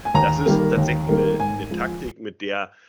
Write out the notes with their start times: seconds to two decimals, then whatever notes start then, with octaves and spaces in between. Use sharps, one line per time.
0.05 G#5
0.14 D#2 A#5
0.46 D#3 G3 A#3
0.77 D#2
1.09 D#3 G3 A#3
1.39 G#2 G#5
1.70 F3 G#3